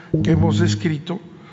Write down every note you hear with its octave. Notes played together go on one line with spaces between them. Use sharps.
D#3
G#2
E3
F#2
G#2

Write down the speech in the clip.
que hemos descrito,